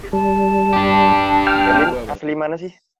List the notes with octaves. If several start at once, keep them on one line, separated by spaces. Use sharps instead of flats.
G3 A5
D4 G4
G5 F6